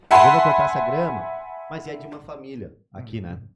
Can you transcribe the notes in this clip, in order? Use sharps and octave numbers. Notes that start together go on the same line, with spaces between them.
E5 F#5 G#5 A5 B5 C6